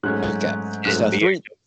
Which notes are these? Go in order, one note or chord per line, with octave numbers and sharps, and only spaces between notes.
G#2 F#3 A3 C#4 F#6
G#2 F#3 A3 C#4 F#6